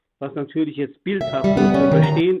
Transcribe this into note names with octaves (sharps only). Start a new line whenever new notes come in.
E5
G3
B3
C#4
D#3
A#5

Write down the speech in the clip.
was natürlich jetzt bildhaft nur zu verstehen